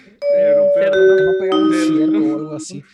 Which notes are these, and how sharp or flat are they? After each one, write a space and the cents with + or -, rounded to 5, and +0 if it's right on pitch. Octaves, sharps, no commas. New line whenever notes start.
D5 -40
F#4 +45
D#4 +15